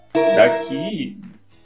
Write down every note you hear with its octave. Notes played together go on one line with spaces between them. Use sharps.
E4 A#4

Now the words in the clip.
daqui,